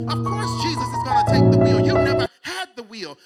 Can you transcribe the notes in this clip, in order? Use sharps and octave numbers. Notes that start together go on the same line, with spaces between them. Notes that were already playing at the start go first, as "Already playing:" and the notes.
Already playing: A#2 A#3 E4
D#6
C#6
B5
A#5
B5
A#5
G#5
A#1 G#2 F#3 C#4 E5
E5
E5